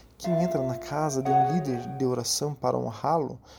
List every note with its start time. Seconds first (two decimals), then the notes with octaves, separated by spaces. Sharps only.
0.24 F4 E5 F5
0.89 G5
1.25 F#4 G#4 C#5 F#5
1.67 G5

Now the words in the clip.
Quem entra na casa de um líder de oração para honrá-lo,